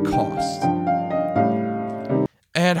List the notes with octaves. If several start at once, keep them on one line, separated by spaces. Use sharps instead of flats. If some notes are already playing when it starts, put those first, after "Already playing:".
Already playing: G2 D#3 G3
G5
F5
G2 F3 G5
F5
D#5
A2 G3 F5
C3 D#3 G3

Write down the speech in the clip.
cost. And